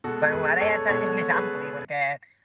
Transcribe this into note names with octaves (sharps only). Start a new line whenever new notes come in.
B2 G#3 F#4 A4
G#4 B4
A4 C#5
B2 G#3 A4 C#5
G#4 B4